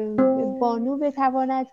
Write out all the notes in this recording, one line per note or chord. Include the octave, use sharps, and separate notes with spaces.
C4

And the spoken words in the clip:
بانو بتواند